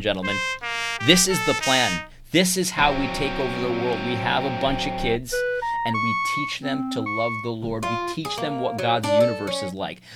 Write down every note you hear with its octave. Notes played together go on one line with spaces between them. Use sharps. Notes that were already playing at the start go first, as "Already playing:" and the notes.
C5
A#3
G4
A4
D#4
F#3 C4
B4
A#5
C#6
C4
C#6
F4
G#4
A#3
F#3
D4
A4
C#4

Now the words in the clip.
gentlemen. This is the plan. This is how we take over the world. We have a bunch of kids and we teach them to love the Lord. We teach them what God's universe is like.